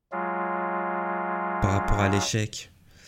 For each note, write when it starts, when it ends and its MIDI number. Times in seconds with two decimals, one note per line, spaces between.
0.12 2.23 54
0.12 2.23 56
0.12 2.23 65